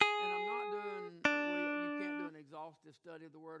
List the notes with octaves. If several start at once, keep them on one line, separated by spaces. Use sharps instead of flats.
G#4
D4